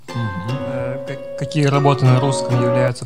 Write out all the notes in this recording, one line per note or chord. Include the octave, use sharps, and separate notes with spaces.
C5 A5 C6
B3 C4 C#5
C#5
F#4 D6
A#3 C#4 D#4 C#6
F#3 B3 C#4 D4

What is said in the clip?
Угу. Какие работы на русском являются